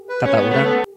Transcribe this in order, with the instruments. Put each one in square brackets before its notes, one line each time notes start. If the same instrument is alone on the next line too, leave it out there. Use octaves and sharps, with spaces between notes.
[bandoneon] B4
[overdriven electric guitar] C#4 [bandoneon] C#5
[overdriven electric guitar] B3
[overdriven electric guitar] A3 [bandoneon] B4
[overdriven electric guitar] B3 [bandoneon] A4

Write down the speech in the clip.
Kata orang,